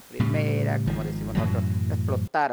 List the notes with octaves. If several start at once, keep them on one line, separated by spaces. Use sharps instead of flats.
A2 C#3 G3
G#1 D#3 F3
F#2 A2 E3 F#3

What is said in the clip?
primera, como decimos nosotros, no explotar